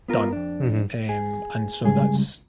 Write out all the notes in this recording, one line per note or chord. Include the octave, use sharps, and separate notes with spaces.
B3 F4 A#4
F2 D4
G#4
G2 C#3 G3 G#3 G#4